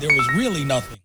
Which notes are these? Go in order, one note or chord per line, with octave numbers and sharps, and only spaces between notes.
C#7
E6
A#6